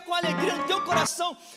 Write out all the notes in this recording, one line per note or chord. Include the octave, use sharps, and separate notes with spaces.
F3
C#4 D4 C#5
C#5
D6
E2 A#2 A3 C#4 C#5